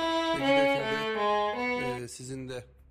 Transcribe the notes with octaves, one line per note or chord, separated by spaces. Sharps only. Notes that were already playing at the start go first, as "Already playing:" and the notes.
Already playing: E4
C#4
A3
G#3
B3